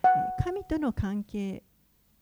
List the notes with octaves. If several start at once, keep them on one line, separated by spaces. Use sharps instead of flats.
F#5